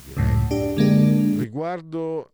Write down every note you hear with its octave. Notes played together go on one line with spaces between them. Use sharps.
C#2 F#2 A2
D4 G4
D3 G#3 A#3 D4